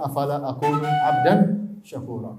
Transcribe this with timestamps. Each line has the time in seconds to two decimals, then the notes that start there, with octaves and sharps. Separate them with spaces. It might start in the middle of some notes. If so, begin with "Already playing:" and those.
0.63 A5
0.72 E6
0.82 F#5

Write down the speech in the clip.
afala akunu abdan syakura.